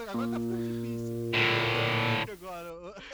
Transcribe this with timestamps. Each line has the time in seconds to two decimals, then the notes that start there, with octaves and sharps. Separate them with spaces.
0.14 A#2
1.33 A2 D3